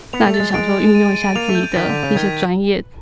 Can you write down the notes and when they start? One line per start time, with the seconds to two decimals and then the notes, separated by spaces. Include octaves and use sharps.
0.13 B3 F7
0.26 A3
0.34 A6
0.40 G#3
0.54 G#3 D7
0.74 D7
0.95 D#7
1.15 D#7
1.35 A#3 F7
1.49 A3
1.55 G6
1.76 D#3 B6
1.89 D3
1.96 D#7
2.03 C#3
2.16 D#3 G#6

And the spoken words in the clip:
那就想说运用一下自己的一些专业，